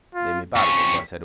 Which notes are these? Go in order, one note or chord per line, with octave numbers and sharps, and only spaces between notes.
F4
F2 C#4 C#6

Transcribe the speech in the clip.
de mi parte. Puede ser